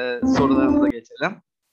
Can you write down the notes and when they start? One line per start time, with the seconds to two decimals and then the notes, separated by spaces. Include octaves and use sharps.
0.22 C4
0.38 C#4
0.52 D4
0.68 D4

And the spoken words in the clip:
sorularımıza geçelim.